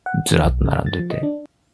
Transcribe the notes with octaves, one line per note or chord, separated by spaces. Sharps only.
F#5
E3
B1
C#3
A6
F3
D#5
D4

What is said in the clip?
ずらっと並んでて、